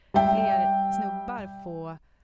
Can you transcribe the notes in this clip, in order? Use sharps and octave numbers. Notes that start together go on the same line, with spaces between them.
G3 E5 G5